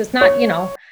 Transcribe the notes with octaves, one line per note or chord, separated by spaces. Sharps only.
C#5